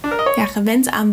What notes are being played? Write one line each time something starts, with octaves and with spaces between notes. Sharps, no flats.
D4
A#4
D#5
C#5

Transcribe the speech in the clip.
ja, gewend aan